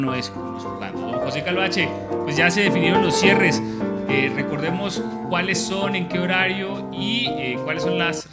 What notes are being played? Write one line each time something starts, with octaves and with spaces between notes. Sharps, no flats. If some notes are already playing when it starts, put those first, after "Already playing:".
G2 D6
F3 C4
G2 C6
F3 C4
F5
D#5
G2 D5
D#5
F3 A#3 D#4
G2
F3 A#3 D#4
F2 G4
C3 D#3 A3 D4
G4
F2 A4
A4
C3 D#3 A3 D4 G4
A4
A2
G3 D4
A2 G4
G3 D4
C2
A#2 A3
C2
A#2 A3
C2 A4
C3 G3 D#5
C2
C3 G3
C3
D#3 A#3 D#4 F5
C3 C5
C5
D#3 A#3 D#4 A#4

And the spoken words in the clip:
no es, no es jugando. Don José Calvache, pues ya se definieron los cierres. Eh, recordemos cuáles son, en qué horario y eh, cuáles son las